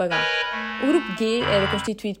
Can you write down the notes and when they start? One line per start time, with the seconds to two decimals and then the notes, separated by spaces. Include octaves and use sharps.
0.11 A#4 B4 C#5 D#5 G#5 B5
0.52 A3
1.39 F2 D3 B5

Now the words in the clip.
H. O grupo G era constituído